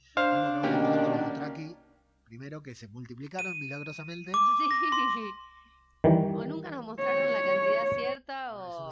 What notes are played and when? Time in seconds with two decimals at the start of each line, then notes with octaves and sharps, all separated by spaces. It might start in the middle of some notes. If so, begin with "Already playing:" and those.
0.17 D4 C5 F5
0.63 B2 D#3 A#3 C#4 G4
3.39 D#7
4.34 D6
4.71 A#6
4.92 C6
6.04 D#3 E3 G3
6.99 C#5